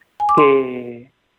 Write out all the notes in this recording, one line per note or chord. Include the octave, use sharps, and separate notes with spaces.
G#5
D6
C6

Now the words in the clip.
que,